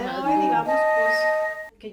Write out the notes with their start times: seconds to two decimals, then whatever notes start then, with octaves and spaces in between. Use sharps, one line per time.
0.24 D#4 G#5
0.66 D#5 A5